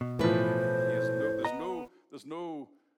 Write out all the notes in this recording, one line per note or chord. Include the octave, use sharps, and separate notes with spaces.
B2
A2 E3 F3 B4 C5
B3 D#5 A#5